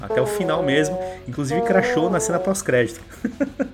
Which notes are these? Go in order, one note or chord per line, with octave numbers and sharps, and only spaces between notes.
A3
G#3
F#3
F#3
A#3
A#3
B3
A#3
G#3
A3
F#3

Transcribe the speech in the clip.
Até o final mesmo. Inclusive crashou na cena pós-crédito.